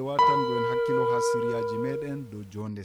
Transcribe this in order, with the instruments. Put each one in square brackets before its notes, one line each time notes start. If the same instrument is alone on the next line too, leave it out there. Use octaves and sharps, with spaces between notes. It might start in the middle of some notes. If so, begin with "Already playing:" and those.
[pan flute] A#4 [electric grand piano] B5